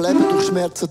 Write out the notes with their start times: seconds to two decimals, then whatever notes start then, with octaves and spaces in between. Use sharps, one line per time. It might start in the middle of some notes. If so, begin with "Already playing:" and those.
0.07 C#4
0.14 E4
0.20 G4